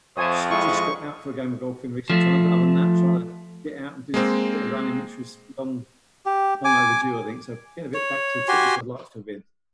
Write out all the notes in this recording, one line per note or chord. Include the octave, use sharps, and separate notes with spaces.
F2 C5 C#5 E5 G#5 A5 D#6
G#3 C4 E4 C#6 D#6
F3 A3
G#3 A#3 C4
G4
G#5 D6
C#5
F#4 G4 G#5 C6